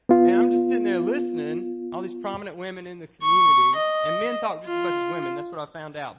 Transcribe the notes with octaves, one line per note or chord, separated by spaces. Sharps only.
B3 F4
C#6
D#5
F4